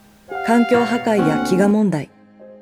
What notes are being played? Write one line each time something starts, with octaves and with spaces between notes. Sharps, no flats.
G4 F5 F#5
B2 F#4 C#5
D2 A#3 C4 C#4 F#5